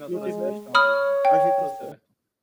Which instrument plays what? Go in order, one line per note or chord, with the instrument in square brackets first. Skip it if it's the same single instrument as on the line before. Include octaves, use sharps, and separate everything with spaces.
[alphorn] G#3
[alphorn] C#5 [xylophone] B5 D#6 F6
[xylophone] G5